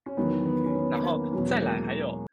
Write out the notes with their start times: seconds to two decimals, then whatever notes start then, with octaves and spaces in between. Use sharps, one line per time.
0.06 C#4
0.17 E2 D#3 F#3 B3
0.46 B3
0.66 C#4
0.75 B3
0.94 A#3
1.14 A#3
1.33 E2 B2 F#3 C#4
1.50 G#3
1.62 A#3